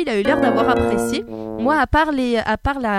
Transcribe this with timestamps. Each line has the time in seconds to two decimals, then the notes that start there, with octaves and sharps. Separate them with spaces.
0.25 A#2 C#4 C#5
0.42 C4 C5
0.59 A#3 A#4
0.76 A#3 A#4
1.28 A2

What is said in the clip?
il a eu l'air d'avoir apprécié. Moi, à part, les